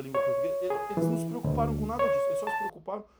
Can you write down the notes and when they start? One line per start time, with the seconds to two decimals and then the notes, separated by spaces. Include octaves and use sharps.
0.15 C#5
0.70 G#4
0.97 E3
1.44 D2
1.99 C#5
2.47 A5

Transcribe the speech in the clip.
língua portuguesa. Eles não se preocuparam com nada disso, eles só se preocuparam